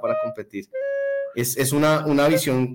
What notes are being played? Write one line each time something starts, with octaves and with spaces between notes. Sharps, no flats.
D#5
C5
C#5
C5